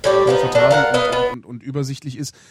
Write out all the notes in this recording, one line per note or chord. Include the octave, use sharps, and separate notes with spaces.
A2 G3 G4
F3 B3 D#4
D4 A4 A#4
F4 A#4 F#5
B3 D#5 F5
B3